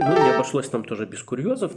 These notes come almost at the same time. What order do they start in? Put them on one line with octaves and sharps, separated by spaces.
G5 E5 G4 A4 A#5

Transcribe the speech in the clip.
Ну и не обошлось там тоже без курьезов.